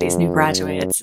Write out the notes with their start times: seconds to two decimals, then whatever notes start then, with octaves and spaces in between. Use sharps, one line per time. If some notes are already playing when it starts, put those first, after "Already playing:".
Already playing: F2
0.47 F#2